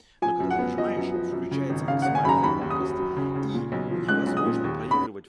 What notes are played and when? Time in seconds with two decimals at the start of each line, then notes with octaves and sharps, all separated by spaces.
0.22 F3 G#5
0.40 F#2
0.50 F#5
0.59 B3
0.77 F3 D#5
0.96 F#2
1.14 F3
1.32 F#2
1.51 C#3
1.69 G#1
1.88 C#3 F5
2.02 F#5
2.06 G#1
2.15 G#5
2.24 F#2 B5
2.29 A#5
2.43 D#2 B5
2.61 D#2
2.70 D#6
2.80 F#3
2.99 F#3
3.16 C#3
3.35 C#3
3.54 A#2
3.72 B1
3.90 F3
4.08 G#3 F#6
4.27 B1
4.37 D#6
4.46 A#2
4.64 D#2
4.91 B5